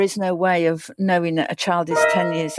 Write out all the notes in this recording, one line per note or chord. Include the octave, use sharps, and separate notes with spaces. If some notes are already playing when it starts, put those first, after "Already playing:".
A#4
D#5
E5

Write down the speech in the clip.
is no way of knowing that a child is 10 years